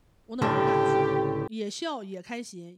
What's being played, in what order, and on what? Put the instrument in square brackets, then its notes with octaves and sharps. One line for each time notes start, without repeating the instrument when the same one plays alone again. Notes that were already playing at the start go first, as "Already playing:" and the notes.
[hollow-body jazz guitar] C#2 A2 D3 [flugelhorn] G4